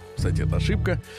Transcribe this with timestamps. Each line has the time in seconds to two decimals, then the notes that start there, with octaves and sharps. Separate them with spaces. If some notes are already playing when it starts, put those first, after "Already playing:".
0.19 B1 F#2 D#3
0.72 D1